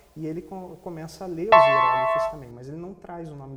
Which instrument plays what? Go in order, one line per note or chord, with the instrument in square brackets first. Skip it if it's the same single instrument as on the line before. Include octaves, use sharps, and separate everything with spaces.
[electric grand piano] E5 A5 C6 C#6